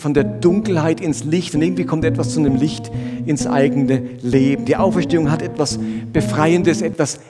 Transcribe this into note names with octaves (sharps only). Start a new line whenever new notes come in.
A#2 G#3
A3
A#2 A#3
A#2
B2 C4
A#2 C#4
A#3
B3
A2 A#3
B2
B2 B3
B2
A2 B3
A#3
A2 A3
C#4
C4
A#2 A#3
A2
A#2 G#3
G3
A2